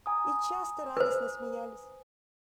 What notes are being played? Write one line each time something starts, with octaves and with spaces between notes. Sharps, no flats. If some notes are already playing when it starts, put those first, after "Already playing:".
G#5 A#5 D#6
B4 C5